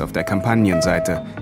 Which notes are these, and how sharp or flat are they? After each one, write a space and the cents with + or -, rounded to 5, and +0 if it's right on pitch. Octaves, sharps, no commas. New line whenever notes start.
E5 -15
E5 -35